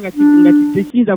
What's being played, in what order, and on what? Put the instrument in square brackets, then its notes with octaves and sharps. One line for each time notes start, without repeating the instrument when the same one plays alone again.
[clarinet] D4